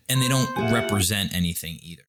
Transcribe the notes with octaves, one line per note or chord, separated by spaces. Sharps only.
B3 C5
A#3 F4 G4 G#4 E5 F#5 G#5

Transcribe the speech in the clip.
And they don't represent anything either.